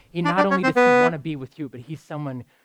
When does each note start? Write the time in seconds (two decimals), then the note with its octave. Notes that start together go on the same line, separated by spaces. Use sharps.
0.25 D4 D5
0.37 D4 D5
0.51 C#4 C#5
0.63 C4 C5
0.76 B3 B4